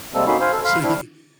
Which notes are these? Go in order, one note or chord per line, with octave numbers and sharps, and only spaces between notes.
C3 G3 G#3 A#3 C4 A4
A#3 C#4 D#4 F#4 B5 C6
C5 F5 G#5
A4
F5 B5 C6 F6
A3 C4 D4 E4